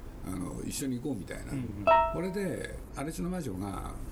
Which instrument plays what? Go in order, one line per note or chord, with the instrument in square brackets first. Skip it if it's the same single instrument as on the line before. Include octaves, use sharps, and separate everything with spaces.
[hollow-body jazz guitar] E5 A#5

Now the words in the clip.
あの一緒に行こうみたいな、これで荒地の魔女が